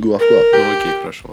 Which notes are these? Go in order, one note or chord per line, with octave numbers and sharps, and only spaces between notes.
A#4
G4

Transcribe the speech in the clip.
Глав Club. Ну, окей, хорошо,